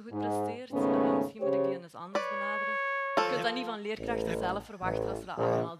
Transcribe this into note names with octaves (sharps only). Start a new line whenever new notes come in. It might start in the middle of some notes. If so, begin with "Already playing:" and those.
G#2
D#2 G#2 C#3 A3 B3 C#4
C#3 G4 C5 C#5
B4 C#5 D5
F3 A4
A1
A1
A#1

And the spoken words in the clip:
goed presteert. Uh, misschien moet ik die eens anders benaderen. Je kunt dat niet van leerkrachten zelf verwachten dat ze dat allemaal